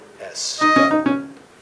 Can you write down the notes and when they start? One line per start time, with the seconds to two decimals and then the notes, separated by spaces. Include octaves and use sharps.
0.61 D#4 D#5
0.76 C#4
0.91 D#4
1.06 C#4